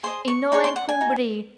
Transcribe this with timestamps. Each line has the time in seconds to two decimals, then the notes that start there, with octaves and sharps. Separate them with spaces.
0.03 G#4 C5 D#5 C6
0.28 C#6
0.52 D#4 G#4 C#5 C#6
0.64 C6
0.76 F#5
0.89 G#5
1.01 D#4 F#4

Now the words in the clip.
y no encubrí